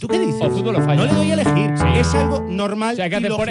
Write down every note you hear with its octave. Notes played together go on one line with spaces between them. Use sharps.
A3
B2
D3
G2
D3
E2
A3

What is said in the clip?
¿Tú qué dices? O fútbol o fallas. No le doy a elegir. Es algo normal O sea, ¿qué y lógico.